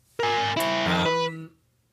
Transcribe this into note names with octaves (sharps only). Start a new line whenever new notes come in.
A#4 G#5
E4 C5
F2
B4